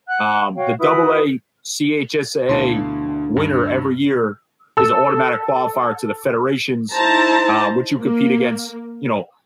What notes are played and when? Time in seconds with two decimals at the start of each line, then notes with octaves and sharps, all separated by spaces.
0.08 F#5 F#6
0.56 F#4 C#5 F5 G5
0.79 E4 F#4 B4 D#6
2.49 D2 B2 D4 E4 F5 C6
3.36 G2
4.77 A4 E6
6.94 D#4 E4 C5 A5 A#5
8.00 A#3